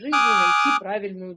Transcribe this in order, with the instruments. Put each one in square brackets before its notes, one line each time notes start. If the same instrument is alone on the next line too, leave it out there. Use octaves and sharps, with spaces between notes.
[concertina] G#5 D6 D#6 F6 F#6